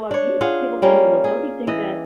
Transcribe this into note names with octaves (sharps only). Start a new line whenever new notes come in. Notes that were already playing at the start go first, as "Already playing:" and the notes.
D4 C#5
F4 G#4 F#5
G3 A#3 C#4
G#4
E3 D#5